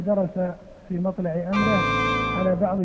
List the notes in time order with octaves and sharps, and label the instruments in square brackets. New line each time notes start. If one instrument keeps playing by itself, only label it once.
[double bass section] A1 D3 B3 [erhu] C5 [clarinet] D6